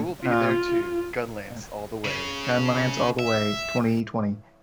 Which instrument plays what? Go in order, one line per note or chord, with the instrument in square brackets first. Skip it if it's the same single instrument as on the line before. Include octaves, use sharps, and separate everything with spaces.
[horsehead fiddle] F4
[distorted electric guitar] C#3
E5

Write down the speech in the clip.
I will be Um, there too. Gunlance all the way. Gun Lance all the way, 2020.